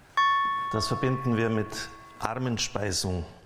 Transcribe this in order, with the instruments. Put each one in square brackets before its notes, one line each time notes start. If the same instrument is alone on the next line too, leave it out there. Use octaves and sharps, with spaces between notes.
[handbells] C#6 A6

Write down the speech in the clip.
Das verbinden wir mit Armenspeisung,